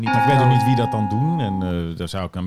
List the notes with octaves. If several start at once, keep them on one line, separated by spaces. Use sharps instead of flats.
C4 G#5 A#5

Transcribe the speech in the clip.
niet. Maar ik weet ook niet wie dat dan doen en eh, daar zou ik dan